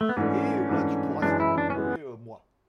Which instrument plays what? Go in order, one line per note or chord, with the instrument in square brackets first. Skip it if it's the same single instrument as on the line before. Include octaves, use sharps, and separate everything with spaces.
[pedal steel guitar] A3
B3
[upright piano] G#2 E3 A3 D4 [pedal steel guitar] C#4
[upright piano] G#2 E3 A3 D4
[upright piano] F#2 E3 G#3 [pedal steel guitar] D4
[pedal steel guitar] E4
D4
C#4
[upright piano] E3 G#3 [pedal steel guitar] B3